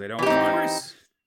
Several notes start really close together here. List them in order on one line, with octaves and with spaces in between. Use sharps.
E3 G4 D#4 C4